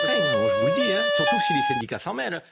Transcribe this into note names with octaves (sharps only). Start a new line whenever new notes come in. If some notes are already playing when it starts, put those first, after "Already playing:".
Already playing: D5
C#5
D5
G#5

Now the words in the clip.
trains. Moi, je vous le dis, hein. surtout si les syndicats s'en mêlent.